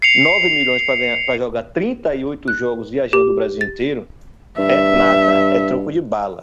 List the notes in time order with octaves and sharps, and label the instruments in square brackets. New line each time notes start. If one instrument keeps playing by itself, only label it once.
[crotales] C7 C#7 F7
[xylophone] F#6
G4
A6
[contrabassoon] G2 [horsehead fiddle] E5